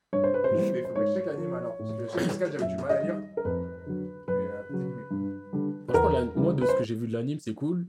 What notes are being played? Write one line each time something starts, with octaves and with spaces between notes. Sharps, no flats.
G2 C#5
C5
B4
C5
E3 G3
C5
G#2 C#5
F3
A2
E3 G3
F#2 E5
D#5
D#3 G3
A#4
F2 B4
D3 F#3
F#2 B4
C#3 F#3
G2
D3 G3
B4
E2 A#4
C#3 E3 G3
B4
C5